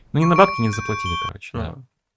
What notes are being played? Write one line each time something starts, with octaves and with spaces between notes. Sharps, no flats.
C#6
D7
G6
G7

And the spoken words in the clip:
Ну, не на бабки, не заплатили, короче, да.